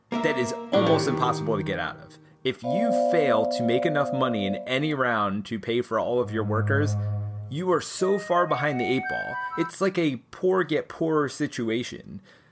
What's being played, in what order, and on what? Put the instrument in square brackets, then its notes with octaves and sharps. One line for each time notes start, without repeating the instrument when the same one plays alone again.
[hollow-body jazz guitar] A#3 A#4 E5
[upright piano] A2 [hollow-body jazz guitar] D4
[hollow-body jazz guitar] D#3 [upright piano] G4
[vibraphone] B3 C5 D5 E5 F5
[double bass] G#2
[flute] D#5
F#5
F#5
G6
B5
E6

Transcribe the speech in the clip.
that is almost impossible to get out of. If you fail to make enough money in any round to pay for all of your workers, you are so far behind the eight ball. It's like a poor get poorer situation